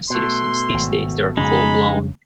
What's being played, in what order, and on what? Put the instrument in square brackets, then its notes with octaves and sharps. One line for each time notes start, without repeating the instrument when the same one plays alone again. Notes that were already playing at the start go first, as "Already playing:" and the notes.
[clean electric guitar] B2 A3 [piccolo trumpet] C6
[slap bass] G#1 A2
[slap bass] F2 C#3 C#4 [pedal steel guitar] G#3 D#4 [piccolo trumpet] B5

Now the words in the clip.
citizens these days they are full-blown